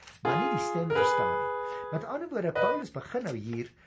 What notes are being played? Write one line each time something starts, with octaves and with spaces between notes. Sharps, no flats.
F4 G#4
A#4
G#4 B4
B4 D#5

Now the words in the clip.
maar nie die stem verstaan nie. Met ander woorde, Paulus begin nou hier